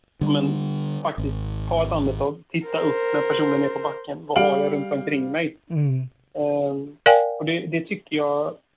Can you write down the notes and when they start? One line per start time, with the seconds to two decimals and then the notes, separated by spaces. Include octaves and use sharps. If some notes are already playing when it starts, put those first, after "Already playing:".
0.21 D3 G3
1.18 G#1
2.67 A#4 C5
4.36 G3 F5 D7 F#7
7.06 A#4 D5 F5 G5 G#5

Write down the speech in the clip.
Men faktiskt ta ett andetag, titta upp när personen är på backen. Vad har jag runt omkring mig? Mm. Eh, och det, det tycker jag